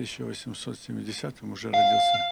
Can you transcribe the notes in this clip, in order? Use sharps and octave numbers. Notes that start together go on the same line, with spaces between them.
F5